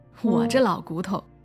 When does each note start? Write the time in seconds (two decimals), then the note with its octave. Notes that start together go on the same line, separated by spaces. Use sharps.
0.24 G#2 D#3 G#3 A#3